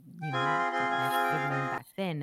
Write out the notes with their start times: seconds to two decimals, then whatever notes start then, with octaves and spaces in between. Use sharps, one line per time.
0.22 G5
0.33 C4 F4 G#4 G#5
0.46 B5
0.59 C6
0.72 C4 F4 G#4 C6
0.91 G#5
1.10 C4 F4 G#4 G#5
1.24 G5
1.37 F5
1.50 C4 F4 G#4 D#5